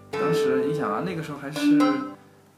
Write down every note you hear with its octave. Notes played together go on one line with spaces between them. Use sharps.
F#2 D3 A3 A4
D4
C4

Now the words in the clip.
当时你想啊，那个时候还是